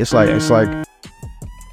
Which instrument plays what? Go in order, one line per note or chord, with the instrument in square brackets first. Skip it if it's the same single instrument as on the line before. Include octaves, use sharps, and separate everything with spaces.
[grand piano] D#3